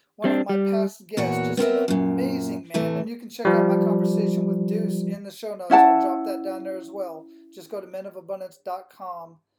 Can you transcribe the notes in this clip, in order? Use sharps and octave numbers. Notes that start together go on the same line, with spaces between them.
G3 C4 D4
G3
E2 A#2 F#4 C#5 F#5
B3 C4 A#4 E5
F#2 A#2
A2 C3 E3 A3
F3 G3
C#4 E4 F#5 A5